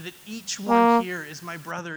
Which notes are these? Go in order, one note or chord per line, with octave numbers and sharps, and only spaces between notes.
A#3